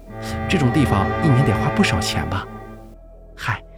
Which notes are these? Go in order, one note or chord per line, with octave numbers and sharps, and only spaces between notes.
A2 G4